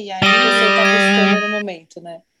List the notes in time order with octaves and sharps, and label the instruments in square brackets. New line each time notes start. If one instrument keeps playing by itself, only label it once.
[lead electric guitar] G3 [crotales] D#6 A#6 D#7 G7
[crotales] D#6 G#6 D#7